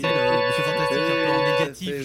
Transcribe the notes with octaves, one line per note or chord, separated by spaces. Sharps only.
B4 C#5 A5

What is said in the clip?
sais le Monsieur Fantastique Oui, un peu en négatif fait, oui.